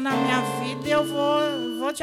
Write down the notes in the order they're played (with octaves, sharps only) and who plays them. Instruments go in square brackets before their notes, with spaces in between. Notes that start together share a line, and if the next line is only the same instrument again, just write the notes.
[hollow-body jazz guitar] C#3 A3 A#3 [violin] D4 C5 [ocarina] F#5
[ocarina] E4 [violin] F#6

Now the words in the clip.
na minha vida, eu vou, vou te